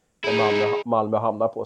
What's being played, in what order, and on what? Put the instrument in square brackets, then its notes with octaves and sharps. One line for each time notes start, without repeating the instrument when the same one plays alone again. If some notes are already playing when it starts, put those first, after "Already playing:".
[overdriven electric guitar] D#4 E4 [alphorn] G#4